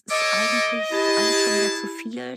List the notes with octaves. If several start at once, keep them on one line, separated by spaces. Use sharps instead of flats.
A3 A4 C#5 D#5 D6
B3 E4 G4 G#4 A5